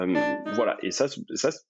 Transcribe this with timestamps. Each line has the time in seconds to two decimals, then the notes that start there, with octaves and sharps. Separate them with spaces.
0.15 D4
0.46 D#4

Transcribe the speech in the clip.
voilà. Et ça, ça,